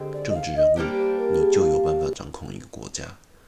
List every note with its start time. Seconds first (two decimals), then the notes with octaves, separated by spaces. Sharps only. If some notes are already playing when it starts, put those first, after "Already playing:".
Already playing: D3 G#3 C4 G4
0.13 D5
0.29 D#5
0.34 F5
0.56 D#5
0.76 G3 A#3 D4 G4 C5
0.98 C5
1.19 A#4
1.40 G#4
1.61 F5